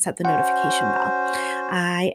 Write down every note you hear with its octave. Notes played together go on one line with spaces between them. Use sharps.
C#4 F#4 C5 F#5